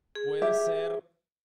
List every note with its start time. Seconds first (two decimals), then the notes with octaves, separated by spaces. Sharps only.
0.15 G#4
0.42 G4 E5